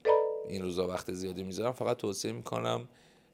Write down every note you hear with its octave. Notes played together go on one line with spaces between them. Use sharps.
A4 B4 D5 D#5 A#5 B5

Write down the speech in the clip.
این روزا وقت زیادی می‌ذارم فقط توصیه می‌کنم